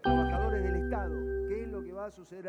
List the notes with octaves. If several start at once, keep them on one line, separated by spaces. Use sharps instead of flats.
C2 B3 G4 G6